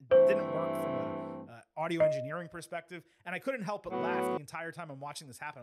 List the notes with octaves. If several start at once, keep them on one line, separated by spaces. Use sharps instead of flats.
G2 E3 A3 C4 C5
D#5
A2 F#3 B3 F#4